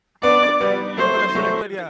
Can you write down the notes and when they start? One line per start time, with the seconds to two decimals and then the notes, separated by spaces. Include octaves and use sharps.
0.23 B3 D4 D5
0.60 G3 B3
0.98 F#3 A3 C5
1.35 F#3 A3